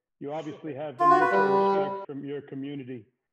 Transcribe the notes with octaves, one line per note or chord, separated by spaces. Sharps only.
F4
F#4
B4
G3